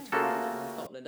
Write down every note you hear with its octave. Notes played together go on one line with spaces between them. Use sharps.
C#3 A3 A#3 F4 F#4 A4